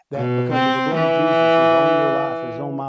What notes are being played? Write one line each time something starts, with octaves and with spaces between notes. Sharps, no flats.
B2
C4
E3